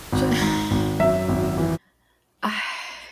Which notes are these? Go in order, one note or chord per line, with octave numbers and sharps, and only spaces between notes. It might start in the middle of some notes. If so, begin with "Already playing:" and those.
G#1
G#2
G#1
F#2 E5
G#1
E3